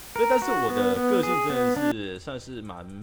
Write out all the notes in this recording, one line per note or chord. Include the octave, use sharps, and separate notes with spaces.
A#4
F#4
B3
B3
G#4
B3
D4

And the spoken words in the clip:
对，但是我的个性真的是算是蛮